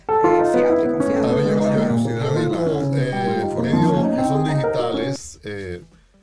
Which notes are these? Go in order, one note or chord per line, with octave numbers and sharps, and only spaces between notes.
A4
F4
D#4
B3
E4
B3
C#4
A3
B3
G#3
D#4
A#3
A#2
A#3
A4
F4
E4
C#4
C#3
B3
G3
F4
D#4
A#3
F3
C#4
D#4
C4
G#4
D#4
A#4
F#4
C#4